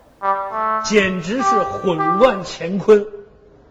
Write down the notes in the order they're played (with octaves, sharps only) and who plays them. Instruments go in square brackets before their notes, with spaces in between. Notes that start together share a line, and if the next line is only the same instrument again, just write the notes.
[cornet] G3
A3
G4
G4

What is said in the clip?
简直是混乱乾坤。